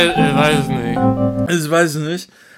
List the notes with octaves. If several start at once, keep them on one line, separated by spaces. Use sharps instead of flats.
F#5
E3 A3 C4 G5
A2 G3 C4 F#5
D5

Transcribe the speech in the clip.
Ja, ich weiß es nicht. Ich weiß es nicht.